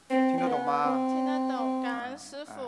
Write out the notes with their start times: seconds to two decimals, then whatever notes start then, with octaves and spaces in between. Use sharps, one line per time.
0.10 C4
0.38 C4
0.46 B3
0.83 C4
1.56 C4